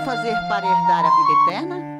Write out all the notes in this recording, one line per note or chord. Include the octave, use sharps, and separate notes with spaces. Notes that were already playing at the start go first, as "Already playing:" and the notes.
Already playing: F5
A#5
A#5
B5
C6
C#6